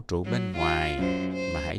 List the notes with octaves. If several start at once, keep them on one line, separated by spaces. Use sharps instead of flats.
F#3
F4
F#2 C5
C5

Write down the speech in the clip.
trụ bên ngoài, mà hãy